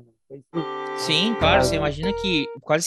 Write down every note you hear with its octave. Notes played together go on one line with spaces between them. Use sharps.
D3 C4 G4
E1 E3 G3
A#4